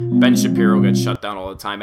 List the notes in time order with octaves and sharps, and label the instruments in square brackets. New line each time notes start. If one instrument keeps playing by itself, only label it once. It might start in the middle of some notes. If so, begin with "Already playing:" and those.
Already playing: [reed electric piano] B2 F4
[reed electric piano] G3 [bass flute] B3
[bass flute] G#3 [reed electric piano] C4
[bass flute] F3
[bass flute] G3 [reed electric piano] F4
[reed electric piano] B2